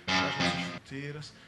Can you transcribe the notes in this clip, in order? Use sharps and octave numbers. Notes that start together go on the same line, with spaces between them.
F#2
F2